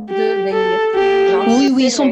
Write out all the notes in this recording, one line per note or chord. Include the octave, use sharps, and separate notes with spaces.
G4
A4
G4
G4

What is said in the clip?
de vieillir. Non, Oui, oui, ils sont vrai.